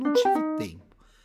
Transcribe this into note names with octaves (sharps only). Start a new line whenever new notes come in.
D4
B4
G4
D#4